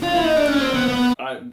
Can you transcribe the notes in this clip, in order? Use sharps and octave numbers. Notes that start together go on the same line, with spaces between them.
F4
E4
D#4
D4
C#4
C4
B3
B3